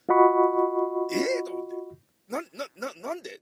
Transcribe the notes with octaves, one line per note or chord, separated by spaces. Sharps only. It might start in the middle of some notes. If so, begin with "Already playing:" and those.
F4 F#4 D#5 F#5 B5 C#6